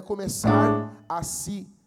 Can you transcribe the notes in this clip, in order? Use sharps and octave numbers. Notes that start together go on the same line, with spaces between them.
A2 G#3 D4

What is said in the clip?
começar a se